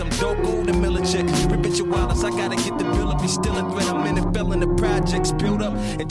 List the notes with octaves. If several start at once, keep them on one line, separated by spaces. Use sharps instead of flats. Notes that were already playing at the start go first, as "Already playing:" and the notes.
A#4
G#4
F3 F#4
F3
F2
F2
F2 F#4
F2 F4
D3 F4
F2 F#4
F3 F4
F3
F3
A#2
A#2
F3
A#2
A#2
F3 D4
F#2
D3
F#2
F#2
F#2
F#2
F3
D#3 D4
F2
F2
F2
D#3 F4
F2
D#3 F#4
F2
D#3 F#4
D#3
G#2
G#2
G#2
D#3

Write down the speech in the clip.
I'm dark gold and Millicek. Rip at your wallets, I gotta get the bill up. He's still a threat. I'm in it, fell in the projects. Build up and